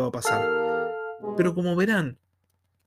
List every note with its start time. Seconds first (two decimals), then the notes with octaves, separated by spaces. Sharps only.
0.25 E2 G4 A4 A#4 F5 F6
1.21 G2 B2 G#3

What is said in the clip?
va a pasar. Pero como verán,